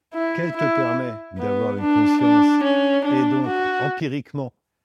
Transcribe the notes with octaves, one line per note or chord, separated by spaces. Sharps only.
E4
E4
B3
D4
D4
C#4
D4
F#4